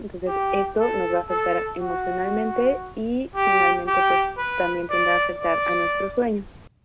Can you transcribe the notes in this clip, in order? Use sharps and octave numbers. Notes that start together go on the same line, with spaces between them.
G4
A4
A4
F#4
G4
G4
B4
D5
D5